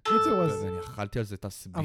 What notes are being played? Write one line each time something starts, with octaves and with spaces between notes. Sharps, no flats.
A4